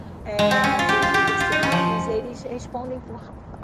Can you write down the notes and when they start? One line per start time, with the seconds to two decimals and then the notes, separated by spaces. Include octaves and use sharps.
0.39 G#3
0.51 C4
0.64 C#4
0.79 F4
0.89 G4
1.02 F4
1.14 G4
1.27 G4
1.40 F4
1.52 D#4
1.63 C#4
1.72 F3